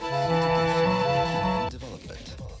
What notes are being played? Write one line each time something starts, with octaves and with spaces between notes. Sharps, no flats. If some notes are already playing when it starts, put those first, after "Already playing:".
Already playing: E4 B4 A5
C#3
E3
E3
F#3
C#3
E3
F#3